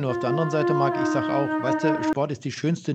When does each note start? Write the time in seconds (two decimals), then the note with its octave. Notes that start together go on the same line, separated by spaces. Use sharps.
0.09 F4
0.25 F4
0.41 F4
0.58 F4
0.95 D#4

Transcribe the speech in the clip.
Nur auf der anderen Seite, Marc, ich sage auch, weißt du, Sport ist die schönste